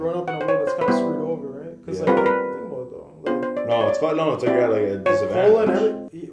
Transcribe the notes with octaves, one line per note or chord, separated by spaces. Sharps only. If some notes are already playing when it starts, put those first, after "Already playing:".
Already playing: C4
F#5
C5
C#5
C5
B4
G3 B3 E4 G4 C5
G3 C4 F4 B4
A#4
B4
B3 D4 F4 C5
C5
D5
D5
C#5
D5
C4 E4 G4 D5
C#5
G#3 C4 F4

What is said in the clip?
growing up in a world that's kind of screwed over, right? Because like think think about it though, like No, it's fine. No, it's like you're at like a like disadvantage. and every.